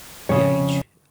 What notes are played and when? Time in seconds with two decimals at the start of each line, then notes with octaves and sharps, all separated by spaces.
0.29 F2 C#3 C#5